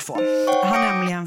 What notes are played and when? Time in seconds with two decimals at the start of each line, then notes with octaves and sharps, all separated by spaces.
0.15 D#4 C5
0.47 C#5 F#5 G5 C#6
0.73 D6 D#6 G6 A#6 C#7 D7